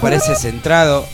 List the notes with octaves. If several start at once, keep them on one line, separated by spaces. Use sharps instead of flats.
A#3
F4
G4
D#5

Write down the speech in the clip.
parece centrado,